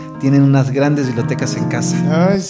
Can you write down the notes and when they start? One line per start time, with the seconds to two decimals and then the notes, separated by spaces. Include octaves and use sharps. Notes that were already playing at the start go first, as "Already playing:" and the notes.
Already playing: D#3 C4
0.14 A#3
0.85 G#3
1.04 A#3
1.16 C3
1.21 D#3
1.39 G#3
1.57 F3
1.92 A#3